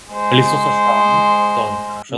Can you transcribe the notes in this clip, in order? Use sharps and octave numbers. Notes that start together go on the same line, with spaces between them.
G#3 C5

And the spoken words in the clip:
«Лицо со шрамом», ну, тоже хорошо.